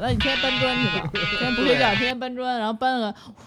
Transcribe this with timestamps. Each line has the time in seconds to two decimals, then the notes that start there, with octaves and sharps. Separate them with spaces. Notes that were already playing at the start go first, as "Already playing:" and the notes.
0.21 E3
0.35 F#3
0.49 G#3
1.16 G#3
1.66 C#4
1.76 B3
1.84 A3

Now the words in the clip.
那你天天搬砖去吧，天天不睡觉，天天搬砖，然后搬个